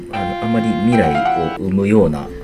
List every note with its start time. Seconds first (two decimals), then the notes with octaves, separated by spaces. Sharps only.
0.13 F4 G5
0.92 E4 G5
1.03 F#5
1.15 F5
1.25 F#5